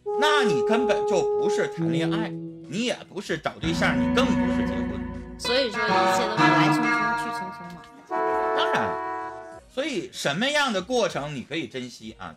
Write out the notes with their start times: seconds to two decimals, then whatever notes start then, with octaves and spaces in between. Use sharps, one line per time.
0.06 G#4
1.77 E3
3.63 A1 E2 A2 F#3 B3
5.45 B4
5.74 A#3
5.88 A2 F#3
6.37 D3 A#3 E4
6.83 A#3
8.11 E4 F#4 A4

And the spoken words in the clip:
那你根本就不是谈恋爱，你也不是找对象，你更不是结婚。所以说，一切都是来匆匆去匆匆嘛。当然。所以什么样的过程你可以珍惜啊？